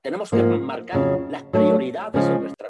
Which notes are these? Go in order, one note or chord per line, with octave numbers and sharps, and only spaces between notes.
G#2 F3 A#3
F2 C#3 F#3
F#3 A3 D4
C#3 F3 G#3 C#4